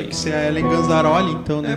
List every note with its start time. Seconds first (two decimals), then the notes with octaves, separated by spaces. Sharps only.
0.11 E2 E3
0.61 B2 F3 B3 C#6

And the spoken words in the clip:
Tem que ser a Ellen Ganzaroli, então, É, né?